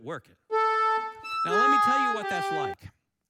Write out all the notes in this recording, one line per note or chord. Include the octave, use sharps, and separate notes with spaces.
A4
E6
G#4
G4